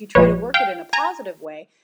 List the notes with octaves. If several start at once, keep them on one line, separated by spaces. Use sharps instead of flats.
A#1 A#2 F3 G#3 B4 C#5
F5 G5
G#5 A#5